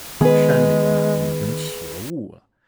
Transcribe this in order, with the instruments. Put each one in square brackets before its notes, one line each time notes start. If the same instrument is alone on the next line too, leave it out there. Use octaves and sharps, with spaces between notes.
[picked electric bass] D#3 B3 [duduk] G#3 [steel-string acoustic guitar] G#4 B4